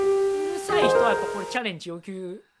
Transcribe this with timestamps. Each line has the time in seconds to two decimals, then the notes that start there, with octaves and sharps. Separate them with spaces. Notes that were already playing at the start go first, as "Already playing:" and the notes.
Already playing: G4
0.69 G#4
0.82 C5
0.95 A#4